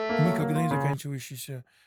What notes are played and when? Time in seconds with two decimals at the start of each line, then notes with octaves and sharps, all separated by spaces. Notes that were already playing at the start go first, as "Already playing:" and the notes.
Already playing: A3
0.09 A#3
0.25 F#3
0.40 A#3
0.55 F4
0.71 C#3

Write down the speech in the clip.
никогда не заканчивающаяся